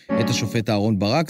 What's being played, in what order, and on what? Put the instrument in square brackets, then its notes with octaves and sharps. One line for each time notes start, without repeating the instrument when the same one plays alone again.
[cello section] D3 F#3 A3 C#4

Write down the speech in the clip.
את השופט אהרן ברק.